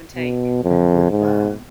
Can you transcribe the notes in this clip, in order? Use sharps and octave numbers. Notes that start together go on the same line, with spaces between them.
B2
F2
G#2